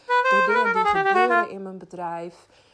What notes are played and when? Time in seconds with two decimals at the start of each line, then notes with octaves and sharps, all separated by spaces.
0.09 B4
0.24 C5
0.48 A#4
0.54 B4
0.64 A#4
0.75 A4
0.84 G#4
0.94 G4
1.05 G4
1.14 F#4
1.30 F4